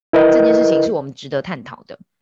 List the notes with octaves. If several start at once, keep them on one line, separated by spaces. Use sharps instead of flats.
E4 A#4 B4 D#5